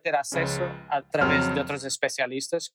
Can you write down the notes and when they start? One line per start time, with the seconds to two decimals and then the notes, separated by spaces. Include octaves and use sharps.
0.32 C#2 C#3 F3 G#3 C#4
1.20 F2 C#3 F#3 C4 F6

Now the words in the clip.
tener acceso a través de otros especialistas